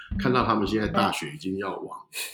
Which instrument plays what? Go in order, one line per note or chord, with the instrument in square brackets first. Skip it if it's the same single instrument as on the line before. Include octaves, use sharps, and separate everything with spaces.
[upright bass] A3
G3
E3
E3
E3
G3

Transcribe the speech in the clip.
看到他们现在大学已经要往